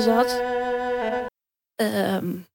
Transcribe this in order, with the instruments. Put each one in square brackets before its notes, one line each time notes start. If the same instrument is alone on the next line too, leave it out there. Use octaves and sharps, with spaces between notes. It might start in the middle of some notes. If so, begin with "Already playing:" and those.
Already playing: [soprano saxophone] B3
A3
B3